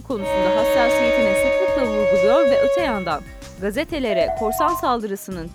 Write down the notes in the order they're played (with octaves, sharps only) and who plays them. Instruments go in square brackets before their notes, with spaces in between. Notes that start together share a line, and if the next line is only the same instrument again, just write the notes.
[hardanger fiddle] D#4 C#5
C#5
[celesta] E5
F#5
C6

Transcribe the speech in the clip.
konusunda hassasiyetini sıklıkla vurguluyor ve öte yandan gazetelere korsan saldırısının